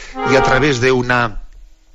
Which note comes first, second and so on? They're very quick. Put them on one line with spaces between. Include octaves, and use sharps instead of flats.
C4 G#4 A#4 G4 A#3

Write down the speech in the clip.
y a través de una